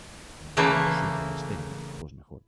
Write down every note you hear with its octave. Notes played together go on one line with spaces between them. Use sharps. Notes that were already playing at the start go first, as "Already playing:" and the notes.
C#3 E3 A3 A#3